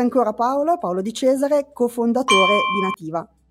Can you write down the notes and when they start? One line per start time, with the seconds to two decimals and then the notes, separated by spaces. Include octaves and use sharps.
2.28 C6 C#6 D7 G7